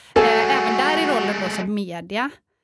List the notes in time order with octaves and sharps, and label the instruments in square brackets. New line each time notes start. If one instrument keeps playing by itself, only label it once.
[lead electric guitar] G#3 A3 [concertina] F#4 [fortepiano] A4 [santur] G#5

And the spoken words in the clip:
Eh, även där i rollen då som media.